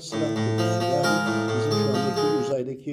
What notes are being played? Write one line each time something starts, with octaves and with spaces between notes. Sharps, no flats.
A2
A2
F3
F3
G#3 A#4
A2
A2
G#3
F3
G#3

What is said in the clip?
Sırat Köprüsü yani bizim şu andaki uzaydaki